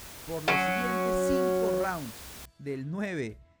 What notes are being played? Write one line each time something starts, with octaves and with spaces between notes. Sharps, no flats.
F#3 C#4